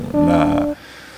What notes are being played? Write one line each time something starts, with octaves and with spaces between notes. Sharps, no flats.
D4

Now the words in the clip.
na